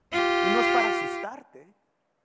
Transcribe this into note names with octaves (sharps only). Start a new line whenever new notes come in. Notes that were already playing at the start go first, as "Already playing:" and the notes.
F4 G4